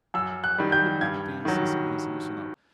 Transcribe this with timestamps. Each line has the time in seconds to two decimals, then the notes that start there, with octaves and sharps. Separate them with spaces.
0.14 F#2 E6
0.44 F#6
0.58 D#3 G3
0.72 G6
1.01 G2 G#6
1.45 D#3 F#3